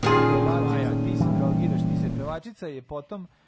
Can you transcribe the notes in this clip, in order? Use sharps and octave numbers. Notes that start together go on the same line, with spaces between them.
A#2 D#3 A3 C#4 F4 G#4
E3 G3